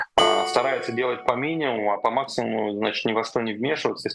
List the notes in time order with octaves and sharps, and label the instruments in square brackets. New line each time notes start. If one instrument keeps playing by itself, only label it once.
[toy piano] F4 A4 F#5 [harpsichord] F#4